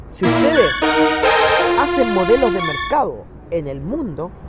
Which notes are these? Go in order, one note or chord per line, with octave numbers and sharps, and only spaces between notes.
A#2 A#3 E4
C#6 F#6 G#6 A6
D#4 A#4 F#5
A4 A#4 C5 D#5 G5 G#5
F4
C#6 A6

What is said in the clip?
Hacen modelos de mercado en el mundo,